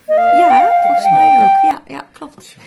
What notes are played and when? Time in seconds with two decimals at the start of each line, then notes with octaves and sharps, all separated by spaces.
0.09 D#5
0.18 F5
0.50 G5
0.60 F5
1.04 G5